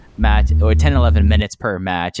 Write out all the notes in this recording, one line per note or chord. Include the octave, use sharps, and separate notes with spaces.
B1
D#2
D#2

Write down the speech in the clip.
match or 10 11 minutes per match.